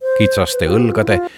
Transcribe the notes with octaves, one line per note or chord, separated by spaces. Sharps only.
C5
B4
G4
F4
G4
F4
E4
F4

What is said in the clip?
kitsaste õlgade